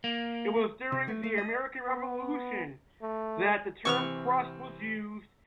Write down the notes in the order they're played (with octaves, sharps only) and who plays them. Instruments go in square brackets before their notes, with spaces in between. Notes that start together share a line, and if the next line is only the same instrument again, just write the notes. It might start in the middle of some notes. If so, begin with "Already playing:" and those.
[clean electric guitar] A#3
[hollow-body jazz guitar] C3
A3
A3
D#5
[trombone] B3
A3
[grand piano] C3 E3 C4 [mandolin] C#6 E6 F6